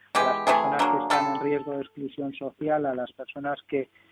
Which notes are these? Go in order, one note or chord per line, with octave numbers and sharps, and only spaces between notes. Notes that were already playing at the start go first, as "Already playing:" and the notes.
E3 G#3 B3 G4
C3 E3 A3 G#4
D3 F#3 A#3
D3 G3 A#3 A4